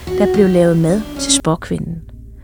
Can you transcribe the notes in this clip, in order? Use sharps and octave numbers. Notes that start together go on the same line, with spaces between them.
F#4
G4
D4
C#4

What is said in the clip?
der blev lavet mad til spokvinden.